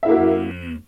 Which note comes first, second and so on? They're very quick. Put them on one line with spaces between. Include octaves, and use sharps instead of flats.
E5 E4 A#3 F#4